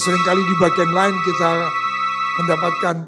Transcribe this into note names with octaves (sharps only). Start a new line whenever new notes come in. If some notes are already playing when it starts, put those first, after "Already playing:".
C#6 D#6 E6 B6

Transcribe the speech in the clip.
sering kali di bagian lain kita mendapatkan